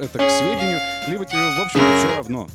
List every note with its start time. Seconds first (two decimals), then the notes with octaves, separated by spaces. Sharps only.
0.19 C#4 G#4
0.59 F5
1.30 F#5 D#6
1.75 F#2 C#3 G#4 A#4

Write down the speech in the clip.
это к сведению, либо тебе, в общем-то, все равно